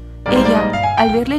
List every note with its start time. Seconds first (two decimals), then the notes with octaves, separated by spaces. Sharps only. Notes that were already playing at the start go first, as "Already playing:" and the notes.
0.26 G#2 G3 A#3 D5
0.36 C5
0.45 D5
0.55 D#5
0.73 F5
0.83 G#5
0.97 G5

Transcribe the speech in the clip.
Ella, al verle